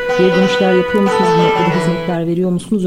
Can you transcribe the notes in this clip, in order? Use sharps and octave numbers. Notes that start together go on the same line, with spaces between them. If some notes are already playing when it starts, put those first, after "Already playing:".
Already playing: B4
B3
C4
B3
B3 A4
A3
G3
F#3
E3 B4